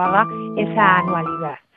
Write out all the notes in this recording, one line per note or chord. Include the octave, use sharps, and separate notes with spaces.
E3 D6
A3
E3
E3 A5
B5
C6
E3 D6
E6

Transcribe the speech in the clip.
haga esa anualidad.